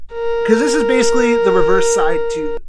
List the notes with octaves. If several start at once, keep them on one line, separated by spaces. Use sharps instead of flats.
A#4